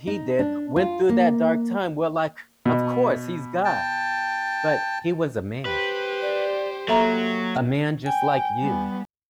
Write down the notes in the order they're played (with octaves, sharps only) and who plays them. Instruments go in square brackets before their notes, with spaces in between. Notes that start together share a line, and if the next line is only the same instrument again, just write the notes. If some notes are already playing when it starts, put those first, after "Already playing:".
[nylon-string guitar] D#4
D4
F4
A#3
[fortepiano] B2
[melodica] G5 A5
[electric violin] G4 C5 [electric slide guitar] B4
[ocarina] D5
[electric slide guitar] F#3 [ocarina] A#3 [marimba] A4 E5 A#5
[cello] G5 [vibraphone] G#5
[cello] G3 B3